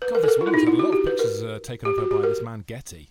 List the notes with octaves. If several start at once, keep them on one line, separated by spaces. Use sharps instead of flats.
B4
A#4
A4
A#4
F4
E4
D#4
E4
F#4
G4
B4
A#4
G4
F#4
G4
A#4